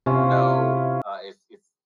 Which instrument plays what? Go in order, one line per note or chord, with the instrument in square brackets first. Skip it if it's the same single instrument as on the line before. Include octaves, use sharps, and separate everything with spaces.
[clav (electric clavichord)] C3 [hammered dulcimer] C#4 E4 F4